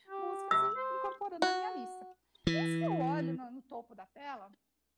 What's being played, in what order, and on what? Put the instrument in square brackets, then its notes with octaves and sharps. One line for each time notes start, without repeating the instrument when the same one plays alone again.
[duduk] G4
[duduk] C3 [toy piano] E6
[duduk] C5
[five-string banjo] F#4
[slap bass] E3